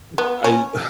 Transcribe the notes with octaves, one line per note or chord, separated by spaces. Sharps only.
B3
C#4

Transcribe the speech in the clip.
I,